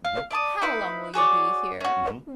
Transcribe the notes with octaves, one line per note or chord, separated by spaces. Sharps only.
F5
D5 E5 A5 D#6
D#4 E4 B4 B5
F#4 G#4 C#5 D5
C#4 F#4